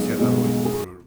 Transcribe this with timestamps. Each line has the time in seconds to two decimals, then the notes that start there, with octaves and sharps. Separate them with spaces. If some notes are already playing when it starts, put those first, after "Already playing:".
Already playing: B1 B2 G#3 G#4
0.19 B2 G#3
0.65 G#4